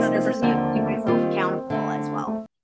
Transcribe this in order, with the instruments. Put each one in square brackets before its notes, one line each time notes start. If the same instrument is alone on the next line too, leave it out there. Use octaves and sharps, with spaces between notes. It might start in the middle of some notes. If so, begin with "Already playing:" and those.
Already playing: [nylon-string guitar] C3 F3 A#3 D#4 [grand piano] C4
[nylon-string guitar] D#2 D3 F3 C4 [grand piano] A#3
[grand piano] A3
[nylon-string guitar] D#3 G3 A#3 F4 [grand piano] C4
[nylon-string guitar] D3 A3 C4
[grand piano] A3